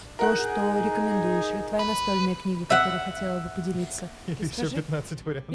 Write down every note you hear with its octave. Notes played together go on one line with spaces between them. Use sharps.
D#4 G#4 A#4 F#5 F#6
B4
E5 F#5